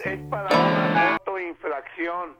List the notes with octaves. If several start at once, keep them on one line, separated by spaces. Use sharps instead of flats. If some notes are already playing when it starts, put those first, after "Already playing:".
D2 D3
C#2 D3 E3 A#3 E4 C5 D5
A2 G#5 D6 F#6